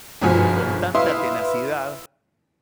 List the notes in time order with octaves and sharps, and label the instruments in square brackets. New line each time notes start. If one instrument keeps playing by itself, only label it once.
[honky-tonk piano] G1 G#2 B2 F3 F#4 G#5
E4 B4 F5 C6 D#6